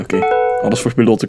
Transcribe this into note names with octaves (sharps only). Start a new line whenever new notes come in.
A4
F#5
B4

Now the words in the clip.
oké. Alles voor piloten